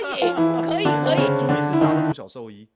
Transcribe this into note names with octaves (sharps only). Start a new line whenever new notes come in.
F3 F4
E3 E4
D3 D4
C4
C#3 C#4
D3 D4
E4
D#3 D#4